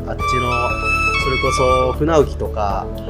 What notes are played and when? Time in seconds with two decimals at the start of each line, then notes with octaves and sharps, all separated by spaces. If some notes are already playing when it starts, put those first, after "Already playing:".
0.20 D6
0.51 E6
0.82 E6
1.14 C#6
1.46 D6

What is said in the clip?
あっちのそれこそ船浮とか